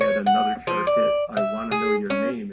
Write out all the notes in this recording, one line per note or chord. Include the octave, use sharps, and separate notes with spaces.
C#5
F#5
F3
D5
E5
G#4
C#4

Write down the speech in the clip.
had another chart hit, "I Want to Know Your Name"